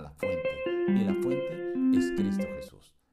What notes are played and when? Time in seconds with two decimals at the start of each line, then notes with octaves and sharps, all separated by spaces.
0.23 C5
0.45 C5
0.66 F4
0.88 G3
1.09 F4
1.31 C5
1.52 F4
1.75 C4
1.97 F4
2.18 G3
2.39 C5